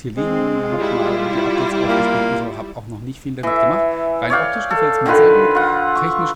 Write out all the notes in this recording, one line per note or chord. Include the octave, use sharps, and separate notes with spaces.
G#3 C4
G3 E4 F4
A#3
E3 E5
C#5 D5 F5 G5
A4
D3 D#3 F4 B4
F4 F#5
C#6